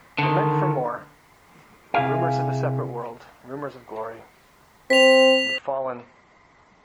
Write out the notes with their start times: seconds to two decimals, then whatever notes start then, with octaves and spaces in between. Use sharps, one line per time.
0.18 D3 D#3
1.94 C3 E4 G#4 F5
4.90 C4 B6 F7